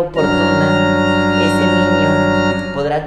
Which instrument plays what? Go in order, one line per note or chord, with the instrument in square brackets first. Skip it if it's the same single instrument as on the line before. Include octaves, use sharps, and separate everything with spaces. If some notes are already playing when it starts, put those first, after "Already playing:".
[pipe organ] G2 F#3 C#4 D4 A#5 F6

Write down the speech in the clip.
oportuna ese niño podrá